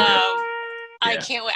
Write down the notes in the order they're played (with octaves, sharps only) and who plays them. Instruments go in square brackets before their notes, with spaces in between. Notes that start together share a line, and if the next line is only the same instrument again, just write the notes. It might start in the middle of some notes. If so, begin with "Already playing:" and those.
Already playing: [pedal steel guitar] A#4